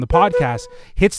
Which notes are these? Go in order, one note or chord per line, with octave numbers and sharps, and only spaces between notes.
B4
B4